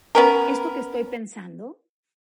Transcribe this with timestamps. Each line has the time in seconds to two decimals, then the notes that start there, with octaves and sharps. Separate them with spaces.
0.15 B3 C#4 A#4